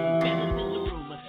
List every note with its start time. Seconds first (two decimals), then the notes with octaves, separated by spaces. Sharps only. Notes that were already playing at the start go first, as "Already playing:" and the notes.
Already playing: E3 G4
0.21 F2